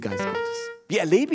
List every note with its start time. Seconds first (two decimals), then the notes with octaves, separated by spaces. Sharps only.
0.12 B4
0.19 G3
0.27 A4
0.35 A#4